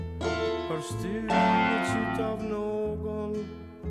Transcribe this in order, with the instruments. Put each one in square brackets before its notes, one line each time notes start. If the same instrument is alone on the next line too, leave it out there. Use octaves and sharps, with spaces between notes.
[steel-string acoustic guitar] E4 F4 A4
[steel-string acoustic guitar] F#3 E5 F5 [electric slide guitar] C4 A5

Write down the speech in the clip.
har stulits utav någon